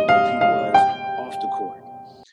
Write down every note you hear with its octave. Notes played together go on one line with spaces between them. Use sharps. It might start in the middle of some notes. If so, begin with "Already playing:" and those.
Already playing: D#5
F5
F5
G5